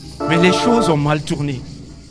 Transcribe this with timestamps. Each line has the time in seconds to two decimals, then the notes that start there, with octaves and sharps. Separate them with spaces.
0.20 D4 F4 A4 E5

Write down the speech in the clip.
Mais les choses ont mal tourné.